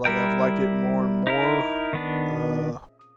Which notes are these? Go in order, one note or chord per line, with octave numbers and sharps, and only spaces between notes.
G3 E4 A#4 G5
D#4 E4 A#4
D#3 B3 D4